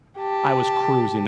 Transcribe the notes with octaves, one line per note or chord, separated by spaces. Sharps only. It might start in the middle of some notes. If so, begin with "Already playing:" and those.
G4 A5